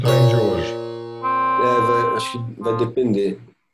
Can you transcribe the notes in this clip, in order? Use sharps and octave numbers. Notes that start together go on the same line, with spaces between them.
A#2 C#5
C4
F3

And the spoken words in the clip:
treino de hoje? É, vai, acho que vai depender.